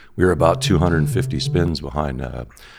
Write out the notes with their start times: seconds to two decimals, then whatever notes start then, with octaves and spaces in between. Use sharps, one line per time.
0.38 C3
0.65 D3
0.92 D3
1.12 A#2
1.19 C3
1.45 D3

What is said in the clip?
we were about 250 spins behind uh,